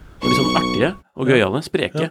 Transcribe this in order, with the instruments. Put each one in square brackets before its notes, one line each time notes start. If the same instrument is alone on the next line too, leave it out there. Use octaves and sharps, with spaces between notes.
[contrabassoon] B1 [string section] C#6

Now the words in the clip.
Og litt sånn artige og gøyale, spreke.